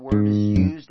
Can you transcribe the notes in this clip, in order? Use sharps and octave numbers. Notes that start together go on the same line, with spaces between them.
G#2
F#2